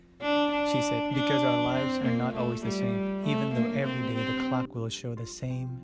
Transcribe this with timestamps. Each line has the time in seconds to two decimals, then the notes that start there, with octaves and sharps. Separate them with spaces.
0.22 D4
0.51 D4
1.13 D4
1.72 C4
2.03 A#3
2.34 A3
2.64 G3
3.24 A3
3.53 A#3
3.84 C4
4.14 C4